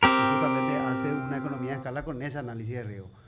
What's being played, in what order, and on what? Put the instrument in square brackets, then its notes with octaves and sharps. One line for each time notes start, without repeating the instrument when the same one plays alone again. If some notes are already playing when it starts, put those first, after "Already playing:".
[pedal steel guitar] C4 G4 A#4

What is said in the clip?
y justamente hace una economía de escala con ese análisis de riesgo.